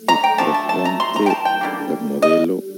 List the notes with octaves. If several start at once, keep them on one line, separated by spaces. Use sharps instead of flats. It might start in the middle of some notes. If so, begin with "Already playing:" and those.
A#5
G5
D3 F3 A3 A5
A5
A5
A#5
C6
A#5
G5
A5
G5
D3 G3 A#3
D#5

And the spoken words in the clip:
y proponte por modelo